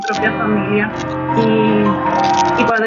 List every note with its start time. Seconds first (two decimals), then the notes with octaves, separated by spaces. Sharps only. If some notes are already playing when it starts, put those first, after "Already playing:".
Already playing: G5
0.15 G1 F2 C3 D#3 G3
0.52 A#1 A#2 G3
0.90 F2 C3 F3 D#4
1.29 C2 C3 D#3 C4 A#5
1.67 F2 F3 D#4
1.86 C6
2.05 G1 G2 F3 A#3 A#5
2.17 G5
2.30 A#5
2.43 A#1 A#2 F3